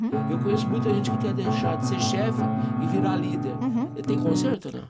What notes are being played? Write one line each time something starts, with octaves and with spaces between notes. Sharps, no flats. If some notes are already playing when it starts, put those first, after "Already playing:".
A2 C#3
B2
A2
B2
A2 C#3
A2
B2
A2 C#3
A2 C#3
B2
A2
B2
A2 C#3
B2
B2
B2 D3
B2 D3
D3 F#3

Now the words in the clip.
Uhum. Eu conheço muita gente que quer deixar de ser chefe e virar líder. Uhum. Tem conserto, né?